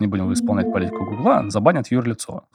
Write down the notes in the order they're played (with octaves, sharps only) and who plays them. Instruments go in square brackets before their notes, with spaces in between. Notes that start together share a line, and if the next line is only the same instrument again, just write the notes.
[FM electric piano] A#3 B3
[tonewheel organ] A3 F4
[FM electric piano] C6
[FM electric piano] A#5 [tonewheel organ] D#6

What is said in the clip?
не будем исполнять политику Гугла, забанят юрлицо.